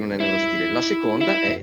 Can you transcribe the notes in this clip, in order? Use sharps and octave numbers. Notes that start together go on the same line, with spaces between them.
E4
E4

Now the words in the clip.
non è nello stile. La seconda è